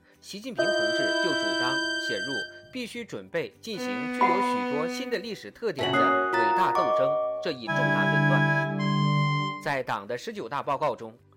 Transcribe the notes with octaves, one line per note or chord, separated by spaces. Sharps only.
E4 F4 D#5 E5 G6
B3
F#5 B5
A#2 C#3 F#4 E5 A5 B6 F#7
C#4 F#4 A#4 D#6 F#6 C7
F4 A#5 A6
D#5 F#5 C#6 D6
D3 G3 E4 G#5
C6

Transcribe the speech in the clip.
习近平同志就主张写入必须准备进行具有许多新的历史特点的伟大斗争这一重大论断。在党的十九大报告中，